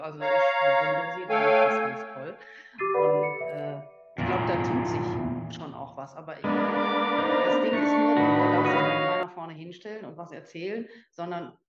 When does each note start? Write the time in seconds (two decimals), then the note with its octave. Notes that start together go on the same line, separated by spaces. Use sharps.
0.21 C#5 F5 A#5
1.30 A3 A4 C#5 F5 G5 G#5
2.78 G4 D6 E6 A6 C7 D#7
2.94 A4 B4 D5 F#5 B5
3.23 C#7
3.41 E5
4.18 E2 A#2
6.44 G#3 A#3 B3 D4
6.76 D6
7.18 D#4 C5 A#5
7.73 A3 D4 C#6
8.17 A2 D#3 F#4 B4
8.64 F#4 C#5 D#5 F5